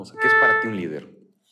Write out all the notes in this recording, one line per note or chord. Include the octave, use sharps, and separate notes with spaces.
A4